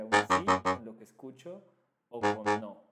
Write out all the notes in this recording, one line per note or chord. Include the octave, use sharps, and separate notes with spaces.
G#2
F#2
F#2
F#2
G#2
G#2